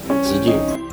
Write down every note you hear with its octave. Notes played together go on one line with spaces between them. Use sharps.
C#4
D#4